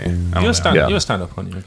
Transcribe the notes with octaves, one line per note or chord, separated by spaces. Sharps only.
F2
E2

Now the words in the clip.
I don't You're know. stand, Yeah. you're a stand up, aren't you?